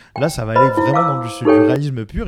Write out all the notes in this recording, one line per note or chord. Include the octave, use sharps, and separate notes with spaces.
G5
B4 C5 D#5 A#5 B5
E4
F5 A5 D6 E6
D#4 G4 A4 C#5 G5